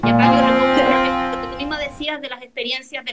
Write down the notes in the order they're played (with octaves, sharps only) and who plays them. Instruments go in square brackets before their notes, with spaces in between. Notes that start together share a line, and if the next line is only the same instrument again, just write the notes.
[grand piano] A#2
[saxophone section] F3 C4 [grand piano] G#5